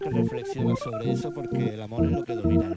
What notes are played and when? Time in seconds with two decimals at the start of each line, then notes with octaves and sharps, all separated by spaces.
0.01 G4
0.11 A#2 F3 A#3 A4
0.27 A4
0.42 G4
0.58 A#2 F3 A#3 A4
0.70 C5
0.81 D5
0.93 E5
1.04 C3 G3 A#3 F4
1.51 C3 G3 A#3
1.98 F2 E3 A#3 E4
2.13 F4
2.29 F4
2.44 F2 E3 A#3 E4